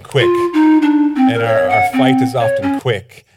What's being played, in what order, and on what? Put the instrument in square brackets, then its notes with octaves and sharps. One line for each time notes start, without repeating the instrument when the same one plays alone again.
[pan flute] F4
D#4
D4
C4
A#4
C#5
F#5
C4
C#5
C#4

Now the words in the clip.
quick, and our, our fight is often quick,